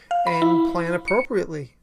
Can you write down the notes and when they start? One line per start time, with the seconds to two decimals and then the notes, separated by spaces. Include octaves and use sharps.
0.11 F5
0.27 B5
0.42 E4
1.08 C#7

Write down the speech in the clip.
and plan appropriately.